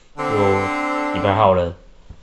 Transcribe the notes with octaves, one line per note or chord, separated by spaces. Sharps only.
D3 C4